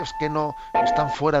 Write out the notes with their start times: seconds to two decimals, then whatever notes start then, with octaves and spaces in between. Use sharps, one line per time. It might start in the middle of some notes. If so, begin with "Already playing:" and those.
Already playing: A5
0.75 F5 A5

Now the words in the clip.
es que no están fuera